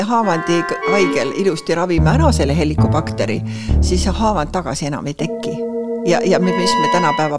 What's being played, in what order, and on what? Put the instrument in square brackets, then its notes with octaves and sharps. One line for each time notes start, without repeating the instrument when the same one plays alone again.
[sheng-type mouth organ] F4 G4
[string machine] C#4 A#4 [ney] A4 [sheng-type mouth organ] B5 [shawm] C#6
[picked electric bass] D#2
A2
D1
[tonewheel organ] A#3 A#4 E5
[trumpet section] C#5 B5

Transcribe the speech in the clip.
haavandi haigel ilusti ravime ära selle helikobakteri, siis see haavand tagasi enam ei teki ja, ja mis me tänapäeva